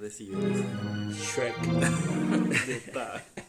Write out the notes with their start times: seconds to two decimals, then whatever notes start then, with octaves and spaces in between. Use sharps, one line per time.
0.27 B2 E3 G3 G#4 D#6
0.67 G#2 F#6
1.09 A#4 G5 D6 C7
1.54 E2 A#2 E3 C5 F5 D6
1.92 D3 E3 F#3 A#3 D#4